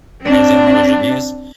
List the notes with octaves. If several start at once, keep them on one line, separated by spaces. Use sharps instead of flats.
C4 D4